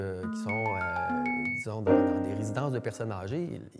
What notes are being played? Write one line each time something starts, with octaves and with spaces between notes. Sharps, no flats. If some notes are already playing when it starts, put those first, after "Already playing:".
A3
C#7
A5
F6
G#5
B3
C#7
C#7
C4 D4 D#4 A#4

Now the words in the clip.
qui sont, euh, disons, dans, des résidences de personnes âgées,